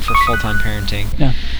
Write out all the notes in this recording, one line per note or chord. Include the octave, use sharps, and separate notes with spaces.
D#6
C#6
B6
D#6
F#6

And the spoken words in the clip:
for full time parenting. yeah